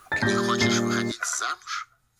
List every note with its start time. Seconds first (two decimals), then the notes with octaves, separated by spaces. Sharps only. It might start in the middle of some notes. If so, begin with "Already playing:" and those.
0.12 A6
0.22 A#2 G3 G6 A#6
0.61 A#2 G3 A6 C7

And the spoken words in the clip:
Не хочешь выходить замуж?